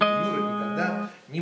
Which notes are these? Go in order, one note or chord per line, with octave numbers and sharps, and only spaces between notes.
G#3 D#5